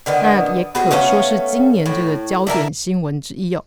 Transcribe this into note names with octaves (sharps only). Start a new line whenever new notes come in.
D3 D#3 B3
B3 F#4 G#4
A3 B3 C#4 F5
A2
D4 E4 A#4 A5